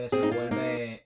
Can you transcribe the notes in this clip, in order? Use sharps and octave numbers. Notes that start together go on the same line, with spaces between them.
C4 G#4
D#4
A#3 F4
A#3 D#4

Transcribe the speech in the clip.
desenvuelve